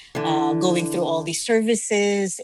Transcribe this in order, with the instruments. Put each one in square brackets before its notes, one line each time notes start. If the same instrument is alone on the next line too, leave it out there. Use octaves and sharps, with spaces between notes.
[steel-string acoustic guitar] D3 E3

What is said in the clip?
uh, going through all these services.